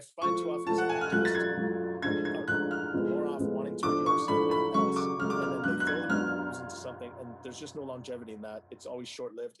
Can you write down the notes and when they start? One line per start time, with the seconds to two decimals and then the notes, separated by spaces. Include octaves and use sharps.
0.22 F3 A3 F4 C#6
0.67 F3 A3 F4 A5
0.78 F#5
0.89 G#5
1.01 F6
1.12 F#3 A3 F4 F#6
1.25 A6
1.35 G#6
1.57 F#3 A3 F4
2.02 A2 F3 G#3 D4 G#6
2.25 G#6
2.48 A2 F3 G#3 D4 F#6
2.71 F6
2.94 A2 F3 G#3 B3 F4
3.38 A2 F3 G#3 B3 F4
3.83 A2 F3 A3 D4 D6
4.06 C#6
4.28 A2 F3 A3 D4 B5
4.51 B5
4.74 C#3 F#3 A3 C#4 C#6
4.96 D6
5.19 C#3 F#3 A3 C#4 F6
5.30 D6
5.42 F6
5.64 F#3 B3 D4 F#6
5.80 F#6
5.87 G#6
6.09 F#3 B3 D4 F6